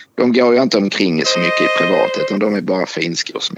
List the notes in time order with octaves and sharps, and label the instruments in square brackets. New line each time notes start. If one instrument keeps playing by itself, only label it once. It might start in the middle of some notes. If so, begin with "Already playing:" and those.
[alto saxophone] C5 [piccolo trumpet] D#5